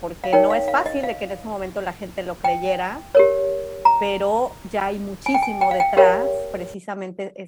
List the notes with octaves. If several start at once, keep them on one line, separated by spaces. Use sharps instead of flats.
F5
D#4 A#4 C#5 G5
F5
F5
D#5
F5
G5
G4 A#4 C#5
A#5
G#5
G5
G#5
G5
F5
G5
G4 A#4 C#5 F5